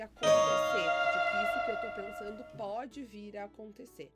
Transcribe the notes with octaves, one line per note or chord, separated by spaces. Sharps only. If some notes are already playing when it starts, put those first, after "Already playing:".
D#4 C#5 F5